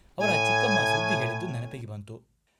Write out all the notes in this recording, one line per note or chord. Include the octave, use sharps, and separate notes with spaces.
A2 G#5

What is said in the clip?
ಅವರ ಚಿಕ್ಕಮ್ಮ ಸುದ್ದಿ ಹೇಳಿದ್ದು ನೆನಪಿಗೆ ಬಂತು.